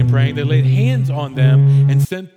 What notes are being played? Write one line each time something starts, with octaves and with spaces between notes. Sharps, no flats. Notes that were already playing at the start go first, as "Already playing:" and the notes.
Already playing: B2
C3
C#3